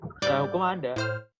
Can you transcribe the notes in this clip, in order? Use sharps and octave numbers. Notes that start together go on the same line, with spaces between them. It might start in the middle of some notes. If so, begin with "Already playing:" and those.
G#2 G3 D5 D6 G6
A2 C5 F6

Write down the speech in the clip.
secara hukum ada